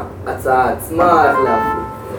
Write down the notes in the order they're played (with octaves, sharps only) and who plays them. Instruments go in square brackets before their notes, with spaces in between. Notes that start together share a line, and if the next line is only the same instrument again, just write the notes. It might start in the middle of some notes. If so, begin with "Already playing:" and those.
[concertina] C#4
G#3
A#4
C5
A4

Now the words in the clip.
ההצעה עצמה, איך להפיק.